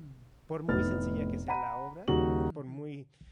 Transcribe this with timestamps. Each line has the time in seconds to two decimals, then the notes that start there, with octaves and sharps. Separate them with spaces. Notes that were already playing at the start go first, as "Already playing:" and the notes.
0.68 F1 A2 B3 D#4 F6 A6
1.48 F#5 A#5 B5 D#7
2.08 D#2 C#3 G3 F#4 F#7